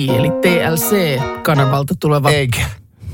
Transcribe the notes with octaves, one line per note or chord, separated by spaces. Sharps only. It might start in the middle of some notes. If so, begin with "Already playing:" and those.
C4 F#4 A#4 F5
A#3 F#4 A#4 F5
F#4 A#4 D#5 A#5
F#4 A#4 D#5 A#5
G#4 C5 D#5 A#5